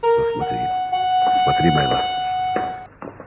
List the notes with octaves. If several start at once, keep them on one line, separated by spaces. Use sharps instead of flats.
A#4
F#5
F#5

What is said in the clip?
Ну, смотри. Смотри, Майла.